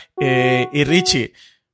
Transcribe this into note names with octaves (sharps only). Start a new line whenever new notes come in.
F#4
F#4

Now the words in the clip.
eh, y Richie Mm,